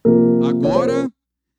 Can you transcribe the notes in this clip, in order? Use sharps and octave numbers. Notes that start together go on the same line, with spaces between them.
C3 F3 A#3 A#4
C#5
C5
A#4